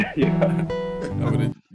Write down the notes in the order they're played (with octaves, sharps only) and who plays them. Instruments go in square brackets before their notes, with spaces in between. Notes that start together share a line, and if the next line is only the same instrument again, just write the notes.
[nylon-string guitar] E3 F#3
F#3 B4
[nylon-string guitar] G2 [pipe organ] B2 D3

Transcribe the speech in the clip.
yeah. I would have